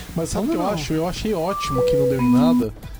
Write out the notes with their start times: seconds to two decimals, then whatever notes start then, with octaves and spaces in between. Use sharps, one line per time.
1.49 D6
1.75 B4
2.19 B3